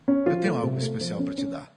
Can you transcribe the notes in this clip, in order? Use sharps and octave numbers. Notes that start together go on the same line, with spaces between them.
C#4
F3 F4
A3
C3
A3
F3
C#4
C#4